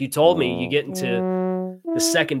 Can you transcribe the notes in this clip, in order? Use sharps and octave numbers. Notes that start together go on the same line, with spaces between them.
F2
F#3
E4